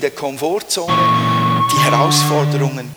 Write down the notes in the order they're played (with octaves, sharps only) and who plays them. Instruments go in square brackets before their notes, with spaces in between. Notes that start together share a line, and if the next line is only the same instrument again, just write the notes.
[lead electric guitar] A#2 E3 [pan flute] C#6
[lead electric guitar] D3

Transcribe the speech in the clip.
der Komfortzone die Herausforderungen